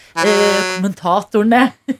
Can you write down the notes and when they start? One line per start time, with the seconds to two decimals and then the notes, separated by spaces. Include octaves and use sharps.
0.17 E3
0.25 F#3